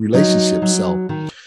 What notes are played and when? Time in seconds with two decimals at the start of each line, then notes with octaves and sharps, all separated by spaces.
0.14 F#3 D#4
0.62 F#3
1.09 D#3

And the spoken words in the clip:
relationship. So